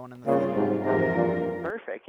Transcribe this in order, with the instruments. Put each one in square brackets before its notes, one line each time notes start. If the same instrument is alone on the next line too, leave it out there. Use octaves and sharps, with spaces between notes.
[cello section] G2 G3 C4 F4 [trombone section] A#2 C#3
[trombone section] G#2 C3
[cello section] F2 E3 A#3 F4 A#4 [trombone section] G#2 C3
[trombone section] G2 A#2